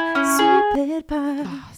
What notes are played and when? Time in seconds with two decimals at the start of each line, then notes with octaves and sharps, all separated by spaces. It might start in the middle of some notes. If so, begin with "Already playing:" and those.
Already playing: E4 G#5
0.15 C#4
0.39 G#4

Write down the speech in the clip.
Super Pai,